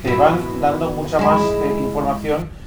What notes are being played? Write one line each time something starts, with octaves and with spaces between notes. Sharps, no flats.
B2 E4
G#3 E4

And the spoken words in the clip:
te van dando mucha más eh, información